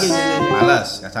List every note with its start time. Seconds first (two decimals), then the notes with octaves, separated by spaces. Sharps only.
0.10 C#4 E4
0.40 F4 C5
0.51 G4
0.61 F4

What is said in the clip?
Ya, iya, iya, iya. Males.